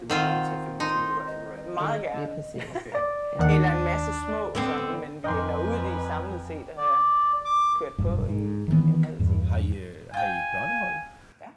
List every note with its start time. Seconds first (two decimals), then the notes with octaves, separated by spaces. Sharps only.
0.10 D#3 C4 F4 F#5
0.80 D#4 C6
1.28 D#5
2.95 D5
3.39 D#2 D#3 D4 F#5
4.55 D3 B3 C4
5.24 F2 A#4 B4 D#5 G5 G#5 C6 D6
6.78 D5
7.45 D6
7.98 F1 B1 G2
8.29 G#2
8.68 D#3 E3 B3
9.19 E2 G2
10.14 F4 G5 G#5